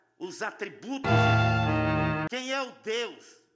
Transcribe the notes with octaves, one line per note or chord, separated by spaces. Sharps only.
D#2 A2 F5 A5
D#3